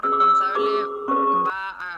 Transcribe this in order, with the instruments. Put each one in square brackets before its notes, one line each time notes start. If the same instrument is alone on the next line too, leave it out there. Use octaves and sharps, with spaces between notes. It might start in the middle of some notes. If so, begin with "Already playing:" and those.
[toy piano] C#4 G#4 B4 E6
D6
E6
C#4 G#4 B4 D6
C#4 G#4 B4 C#6